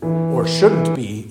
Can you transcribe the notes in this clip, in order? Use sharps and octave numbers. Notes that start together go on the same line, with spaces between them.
E3
E3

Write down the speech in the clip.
or shouldn't be